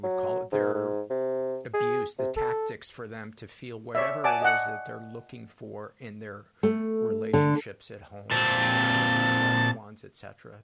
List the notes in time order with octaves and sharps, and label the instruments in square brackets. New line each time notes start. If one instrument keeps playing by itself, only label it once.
[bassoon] F#3
G#2
G#2
C3
G#4
C3
A4
[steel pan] C#5 D5 E5
D5 F#5 G#5 A5 D6
D#5 F#5
[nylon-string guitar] A3
D3
[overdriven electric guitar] A#2 C4 [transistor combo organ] A5